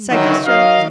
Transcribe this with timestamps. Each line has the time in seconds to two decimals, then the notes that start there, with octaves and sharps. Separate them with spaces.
0.11 D#3 E3 F#3
0.46 F#3 A#4 D#5 F5